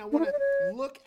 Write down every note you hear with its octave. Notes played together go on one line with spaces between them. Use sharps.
D4
E4
C#5
D5
C#5